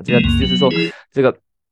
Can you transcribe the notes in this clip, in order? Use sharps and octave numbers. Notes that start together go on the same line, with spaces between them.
C3 E3 F3 G#3 A#3
C2 F#2 C#3 A#3
F#3 B3
E3 F3 E4 G#4